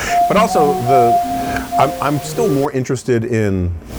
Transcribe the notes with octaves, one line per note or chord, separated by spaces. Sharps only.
F5
F#3
F#5
F#4
F5
C4
F5
C5
D#3
G4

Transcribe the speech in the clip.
but also the, I'm I'm still more interested in